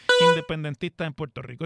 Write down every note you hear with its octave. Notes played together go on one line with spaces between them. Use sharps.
B4